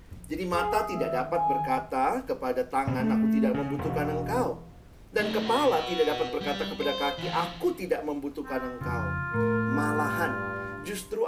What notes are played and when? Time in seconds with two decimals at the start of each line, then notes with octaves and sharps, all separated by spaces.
0.11 A#1
0.53 A#1 G#4
0.94 D#3 E5
1.34 G#5
2.87 B2
2.99 A3
3.54 C#3
3.78 E1
5.19 A3 D#4
5.46 F#4 B4
6.41 G3
6.80 C5
7.18 E3 F4
8.43 C4
8.81 F2 C#3 F4
9.34 A2 A#4
9.72 G2